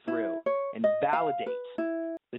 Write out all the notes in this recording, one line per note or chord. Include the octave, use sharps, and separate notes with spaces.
E4
C#5
D#5
F5
B4
E4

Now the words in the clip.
through and validate the